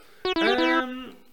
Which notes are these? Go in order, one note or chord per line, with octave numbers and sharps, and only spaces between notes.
F#4
E4
G4
E4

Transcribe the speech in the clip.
Ehm,